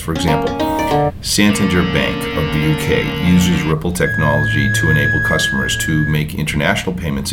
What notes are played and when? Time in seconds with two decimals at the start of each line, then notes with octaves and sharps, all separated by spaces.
0.15 C#4
0.27 A#3
0.47 C#4
0.60 D#4
0.79 D5
0.91 D3
1.50 D3 A#3 C#4 A#4
4.04 A2 G#6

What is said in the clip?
For example, Santander Bank of the UK uses Ripple technology to enable customers to make international payments